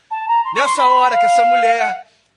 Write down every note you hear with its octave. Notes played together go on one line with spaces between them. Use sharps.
A5
A#5
C6
C#6
C6
B5
F5
F#5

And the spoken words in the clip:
Nessa hora que essa mulher,